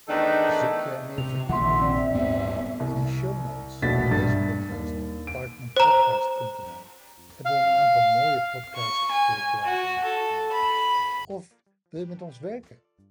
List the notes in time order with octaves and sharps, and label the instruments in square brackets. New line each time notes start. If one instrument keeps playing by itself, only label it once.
[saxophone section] E2 D#3 A3 D4 D#4 A4
[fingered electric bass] C3 [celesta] F7
[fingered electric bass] A#1 [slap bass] D#3 [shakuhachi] E5 [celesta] F#5 C6
[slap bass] C4 [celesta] D5
[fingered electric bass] D#1 G#2 B3
[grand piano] C2
E1 A#1 B2 A3 A6 B6
G2 A6
D#2
D7
[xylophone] C5 A#5
[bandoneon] F5
[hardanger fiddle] C#6
G#5
F#4
A4
B5